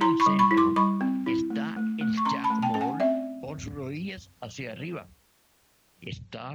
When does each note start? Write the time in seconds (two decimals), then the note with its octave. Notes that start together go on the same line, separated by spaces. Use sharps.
0.01 E4 A#5 C6
0.20 B5 C#6
0.26 G3
0.39 B5 C#6
0.51 E4
0.57 C6 D6
0.76 G3 B5 C#6
1.01 C4
1.26 E4
1.50 A3
1.76 A3
2.01 A3
2.17 C#6
2.25 C#4 A#5 C6
2.44 A5 B5
2.50 A3
2.62 G5 A5
2.74 C#4 A5
2.81 F#5 G#5
3.00 C4 D5 E5